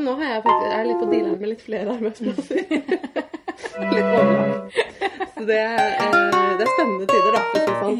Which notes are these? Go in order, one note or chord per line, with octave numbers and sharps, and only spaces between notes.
F#4 D#5 A5 A#5 C6
F4
E4 G#4
G3 B4 E5
C#3 G#3 C#5
G5
A#3
F4
F#4
C5
C#5
A#4
D#4
A#2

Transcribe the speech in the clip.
Nå har jeg faktisk, jeg er litt på dealeren med litt flere arbeidsplasser. litt overlapp. Så det, eh, det er spennende tider, da, for å si sånn.